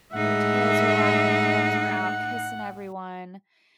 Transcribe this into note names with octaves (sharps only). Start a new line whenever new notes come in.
A2 G#3 D#4 E5 F#5